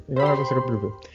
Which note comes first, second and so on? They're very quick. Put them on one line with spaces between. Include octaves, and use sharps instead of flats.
C5 B5 G4 C6